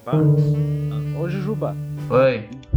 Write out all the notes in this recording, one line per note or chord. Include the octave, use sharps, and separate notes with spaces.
D#3
D3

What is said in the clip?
Bah. Ô, Jujuba, Oi.